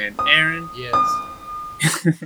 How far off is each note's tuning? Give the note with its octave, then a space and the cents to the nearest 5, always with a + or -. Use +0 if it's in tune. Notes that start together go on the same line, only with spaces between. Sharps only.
D#6 -10
D#6 -40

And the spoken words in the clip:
and Aaron. Yes.